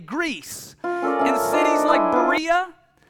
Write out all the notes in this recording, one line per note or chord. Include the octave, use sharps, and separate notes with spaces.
F4
C#4 A4 A#4 D5
C#4 E5
D4 D#4 C5
E4 C5 G#5
F4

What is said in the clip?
Greece, in cities like Berea,